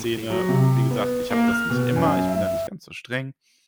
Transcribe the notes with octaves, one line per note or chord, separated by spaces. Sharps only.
F#3
C3
B3
A#3
F6
B2
F#2
E5